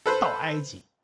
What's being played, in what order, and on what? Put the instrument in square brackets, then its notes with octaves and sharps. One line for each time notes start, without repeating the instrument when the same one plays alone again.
[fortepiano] A4 B4 C5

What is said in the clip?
到埃及，